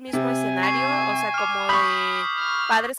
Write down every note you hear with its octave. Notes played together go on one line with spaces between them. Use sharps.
C3 G#5
C#6 C7
D6 F6
B5 C#6 D#6 G6 B6
F6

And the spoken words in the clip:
mismo escenario, o sea, como de padres